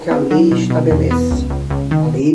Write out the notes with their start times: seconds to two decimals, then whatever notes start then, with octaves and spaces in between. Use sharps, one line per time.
0.11 B3
0.31 F#3
0.51 B2
0.70 B2
0.91 E2
1.11 B3
1.31 C#2
1.50 C#2
1.70 C#2
1.91 D#3